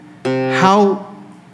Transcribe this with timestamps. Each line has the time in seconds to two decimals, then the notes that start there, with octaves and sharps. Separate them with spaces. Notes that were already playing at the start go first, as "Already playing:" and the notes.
0.25 C3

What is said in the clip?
how